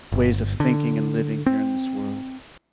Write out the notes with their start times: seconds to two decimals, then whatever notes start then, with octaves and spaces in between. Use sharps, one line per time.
0.12 G1
0.60 D3
1.46 C4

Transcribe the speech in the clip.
ways of thinking and living here in this world.